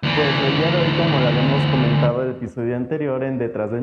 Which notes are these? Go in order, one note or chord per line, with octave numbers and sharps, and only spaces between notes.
D2 E3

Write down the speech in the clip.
Pues el día de hoy, como lo habíamos comentado el episodio anterior en Detrás del